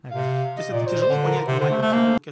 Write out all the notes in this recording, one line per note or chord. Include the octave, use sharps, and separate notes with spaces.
C3 F5
D#5
A#2 D5
A#2 C5
D3 C5
A#4
C3 C5
D3
A3
A3
A#3